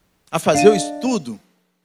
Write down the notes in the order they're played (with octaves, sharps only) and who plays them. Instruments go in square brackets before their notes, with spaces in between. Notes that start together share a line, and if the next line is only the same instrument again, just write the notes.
[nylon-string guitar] D4 D#5 [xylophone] F5 D#7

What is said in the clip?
a fazer o estudo,